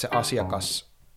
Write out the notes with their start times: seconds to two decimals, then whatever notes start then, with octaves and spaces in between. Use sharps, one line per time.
0.12 D3 G4
0.40 F#2